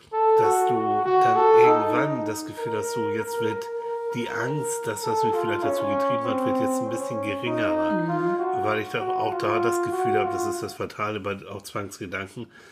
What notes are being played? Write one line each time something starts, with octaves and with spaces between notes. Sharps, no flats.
A4
F#4
F#4
F#4
A4
D#4
D#4
A#4
A#4
A#4
A#4
A#4
A4
F4
C#4
C4
C#4
D#4
F4
F#4
F#4
F4
F#4
F4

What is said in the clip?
dass du dann irgendwann das Gefühl hast, so jetzt wird die Angst, das, was mich vielleicht dazu getrieben hat, wird jetzt ein bisschen geringerer. Weil ich doch auch da das Gefühl habe, das ist das Fatale bei auch Zwangsgedanken,